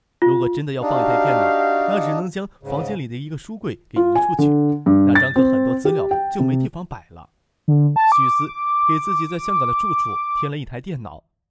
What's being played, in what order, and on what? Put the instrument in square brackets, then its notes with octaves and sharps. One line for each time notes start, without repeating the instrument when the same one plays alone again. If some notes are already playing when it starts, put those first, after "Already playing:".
[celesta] F4
[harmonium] D4 D#4 [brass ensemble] F#4 G4 F5
[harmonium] G#2 C#3
[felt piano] F4
G#5
D3
G2
A6
C4
G4
G5
C3
[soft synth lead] D3
A5
D6